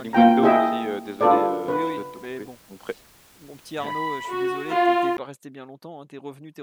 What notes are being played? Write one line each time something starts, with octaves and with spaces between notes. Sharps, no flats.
A#3 F4 G5 A#5
E4 G#4 D#5 E5 G5
D4 F4 A4 B4 D5
B4
B5
F#4
F4